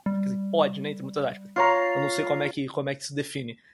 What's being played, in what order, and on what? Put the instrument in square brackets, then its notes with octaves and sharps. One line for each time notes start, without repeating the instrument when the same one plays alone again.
[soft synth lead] G3
[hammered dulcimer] F4 C#5 A#5 [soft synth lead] C7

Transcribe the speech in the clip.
quer dizer, pode, né, entre muitas aspas. Eu não sei como é que como é que se define.